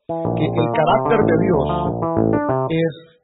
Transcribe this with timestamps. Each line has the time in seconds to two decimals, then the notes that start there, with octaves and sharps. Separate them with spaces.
0.09 E3
0.25 A#1
0.42 C4
0.57 A#2
0.74 A#3
0.89 C3
1.05 D3
1.22 A1
1.38 F3
1.53 D2
1.69 F3
1.85 A#1
2.02 E3
2.17 A1
2.33 D4
2.49 C3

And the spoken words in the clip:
que el carácter de Dios es